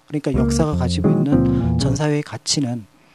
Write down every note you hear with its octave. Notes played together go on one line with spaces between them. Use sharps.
C#2 F#3 A#3
F2
D#3 E3 F#3 G#3
C#2 A#2 F3 C4
E2 A#2
A#1 C#3